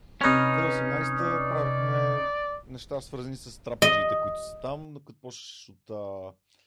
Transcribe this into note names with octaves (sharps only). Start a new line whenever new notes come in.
C3 C#4 D#4 B4 F6
D5
D#5